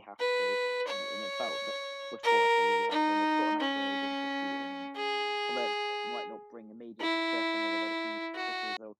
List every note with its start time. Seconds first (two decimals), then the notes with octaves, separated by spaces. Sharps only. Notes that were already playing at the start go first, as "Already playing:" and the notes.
0.19 B4
0.87 C#5
2.23 A#4
2.91 D#4
3.60 C#4
4.96 G#4
7.01 E4
8.36 F#4